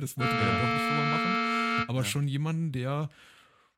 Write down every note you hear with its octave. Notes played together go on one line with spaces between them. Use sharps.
A#3 A4 F6